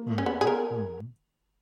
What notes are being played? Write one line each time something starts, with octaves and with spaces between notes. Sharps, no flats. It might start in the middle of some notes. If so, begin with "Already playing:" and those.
Already playing: A#3
C#4
B3
G#4
A#4